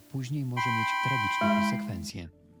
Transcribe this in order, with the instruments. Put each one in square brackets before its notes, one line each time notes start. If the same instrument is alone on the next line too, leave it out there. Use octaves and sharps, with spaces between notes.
[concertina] G5 B5 C6
[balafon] G#3 E4 E5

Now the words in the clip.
później może mieć tragiczne konsekwencje.